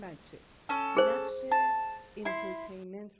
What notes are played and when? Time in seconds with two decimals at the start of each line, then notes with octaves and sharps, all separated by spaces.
0.69 C#4 A4
0.97 G#4 C5
1.52 A5
2.25 E4 C6